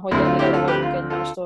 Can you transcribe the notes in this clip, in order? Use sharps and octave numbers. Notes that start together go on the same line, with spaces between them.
D2 D3 A3 C4 E4
F4
E4 G4
F4 A4
G4 B4
F4
F4 A4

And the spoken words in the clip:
hogy ennyire le vagyunk egymástól